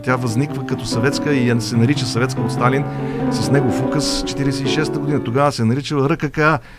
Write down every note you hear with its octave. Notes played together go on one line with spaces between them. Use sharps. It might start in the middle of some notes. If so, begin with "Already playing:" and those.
Already playing: D4
E2
D#3
C3
E2
E3 B3 C#4
G#2 B3 C#4
A3
G#2
C2
C2
C2
C2 A3 B3
C#2 A3
C#2
C3 A3
A#3
C#2 C4
A3 B3
G3 C#4 D#4
E4 F#4
G2
C4 D4
G3 B3 C#4
G2
F#3
C#3
A3 E4 F#4
C#3
F3